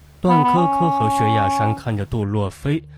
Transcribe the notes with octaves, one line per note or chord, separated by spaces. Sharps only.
B3
B3
C#4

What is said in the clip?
段珂珂和薛亚山看着杜洛飞，